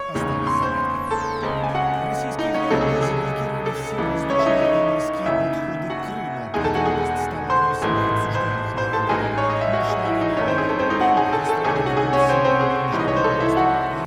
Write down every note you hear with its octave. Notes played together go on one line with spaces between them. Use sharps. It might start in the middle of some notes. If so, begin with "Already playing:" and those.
Already playing: C#5 C#6
F#1 E2 C#3 G#3 D#4
C6
C#6
C5 C6
A4 A5
C#2 C#3 G#3 C4
G#5
F#4 F#5
D#4 D#5
C#4 C#5
C#2 C3 F#3 A4
G#4
G#4
A4
C#2 C#3 E3
C#4 C#5
E5
D#4 D#5
D#4 D#5
F#1 F#2 D#3 E4 E5
F#4 F#5
E1 E2 D#3 G#3 D#4 G#4 G#5
A4 A5
F#4 F#5
G#4 G#5
C5 C6
A1 G#2 E3 A3
C5 C6
C5 C6
A4 A5
A1 A2 G#3 D#4 G#4 G#5
C#5
D#5
E5
F#4 F#5
G#4 G#5
E4 E5
D#4 D#5
G#1 F#2 D#3 A3 C#4 C#5
C4 C5
G#4
A4
C4 C5
D#4 D#5
F#4 F#5
G#4 G#5
A4 A5
A4 A5
C2 C3 D#3 A3 C#4 G#4 G#5
G#4 G#5
F#4 F#5
G#4 G#5
C#4 C#5
C4 C5
C4 C5
G#4
C2 C3 E3 G#3 D#4
D#5
C#5
C5
A4
E4 E5
F#4 F#5